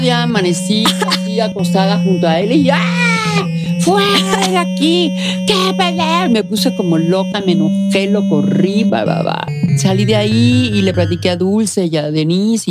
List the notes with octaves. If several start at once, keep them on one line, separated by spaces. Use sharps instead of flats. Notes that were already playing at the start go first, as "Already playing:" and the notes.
Already playing: E3
F#3
F#3
F3
F3
E3
F3
E3
F3
F#3
F#3
F#3
G3
E3
D3
C#3
B2
A#2
A2
G#2
G#2
G2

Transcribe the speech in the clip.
día amanecí así acostada junto a él y ¡ah! ¡Fuera de aquí! ¡Qué pelear! Me puse como loca, me enojé, lo corrí, va, va, va. Salí de ahí y le platiqué a Dulce y a Denise